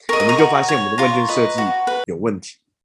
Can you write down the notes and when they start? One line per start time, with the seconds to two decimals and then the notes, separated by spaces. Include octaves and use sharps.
0.09 A#4 D#5 C#6
0.20 D#6
0.29 A#5 C#6
0.38 F#4
0.68 C#5
0.98 F4 A#5 C#6
1.29 B4 D#5
1.58 F#4
1.87 B4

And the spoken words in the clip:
我们就发现我们的问卷设计有问题，